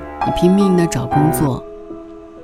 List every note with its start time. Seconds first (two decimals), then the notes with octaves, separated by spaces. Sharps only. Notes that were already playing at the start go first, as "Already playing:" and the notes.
Already playing: D2 D3
0.21 G#5
1.11 C2 B2 G5